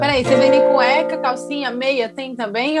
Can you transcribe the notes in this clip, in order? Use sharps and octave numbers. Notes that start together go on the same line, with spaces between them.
F3 A#3 D4